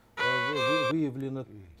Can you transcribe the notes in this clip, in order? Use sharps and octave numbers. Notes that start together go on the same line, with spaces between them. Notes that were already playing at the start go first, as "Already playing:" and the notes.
B4 C#5
C5 D6